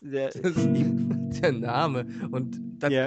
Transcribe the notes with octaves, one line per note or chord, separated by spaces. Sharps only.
A2 C#3 F#3 A#3 B3 E4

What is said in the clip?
Der, der Name und das ja.